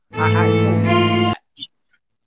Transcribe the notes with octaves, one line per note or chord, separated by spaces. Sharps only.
G#2 E3 A3 A4
F4